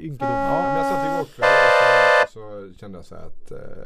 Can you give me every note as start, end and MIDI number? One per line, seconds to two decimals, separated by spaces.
0.21 1.20 61
1.42 2.22 71
1.42 2.22 72
1.42 2.22 74
1.42 2.22 75
1.42 2.22 77
1.42 2.22 81